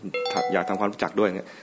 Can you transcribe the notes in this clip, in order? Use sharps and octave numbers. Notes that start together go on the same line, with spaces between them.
B4
G5
F#5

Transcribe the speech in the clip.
อยากทำความรู้จักด้วยเนี่ย